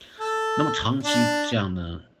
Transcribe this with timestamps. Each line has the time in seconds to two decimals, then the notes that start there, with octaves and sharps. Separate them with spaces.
0.20 A4
1.03 D4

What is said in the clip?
那么长期这样呢，